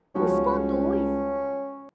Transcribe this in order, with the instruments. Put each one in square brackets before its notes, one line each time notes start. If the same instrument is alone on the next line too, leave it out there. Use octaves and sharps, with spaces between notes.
[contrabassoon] C#2 [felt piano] F3 G3 F#4 [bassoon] C#4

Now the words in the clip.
nos conduz.